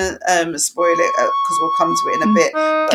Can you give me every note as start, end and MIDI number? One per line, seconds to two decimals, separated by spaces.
0.78 2.43 85
2.55 2.86 63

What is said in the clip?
to um, spoil it because we'll come to it in a Mm. bit. But